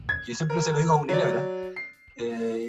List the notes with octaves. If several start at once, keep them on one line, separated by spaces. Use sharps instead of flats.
G#6
A#4
F#3 D5
C7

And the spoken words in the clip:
Yo siempre se lo digo a Unilever. ¿eh?